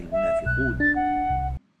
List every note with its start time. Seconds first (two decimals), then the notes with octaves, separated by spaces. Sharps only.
0.12 E5
0.46 B1 F#6
0.80 D4 A6
0.96 F#5
1.30 C2